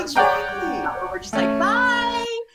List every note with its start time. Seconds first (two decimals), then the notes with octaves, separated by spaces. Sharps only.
0.16 C#5 D5 F#5 G5 A#5
1.33 A3 C#4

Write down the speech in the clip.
was Exactly. where we're just like, bye.